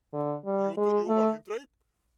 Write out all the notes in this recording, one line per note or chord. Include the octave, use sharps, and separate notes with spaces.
D3
G3
G#3
A3